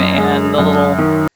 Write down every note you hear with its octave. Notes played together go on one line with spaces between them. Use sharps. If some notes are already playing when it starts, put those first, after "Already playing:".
Already playing: F#2
G#3
F#2
D#3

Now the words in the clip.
and the little